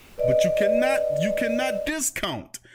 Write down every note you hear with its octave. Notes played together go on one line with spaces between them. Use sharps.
B4 D5 D#5